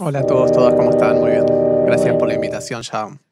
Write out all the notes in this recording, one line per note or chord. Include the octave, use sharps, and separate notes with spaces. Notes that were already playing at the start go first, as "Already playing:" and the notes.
E2 B2 D#3 G4 D5 D#5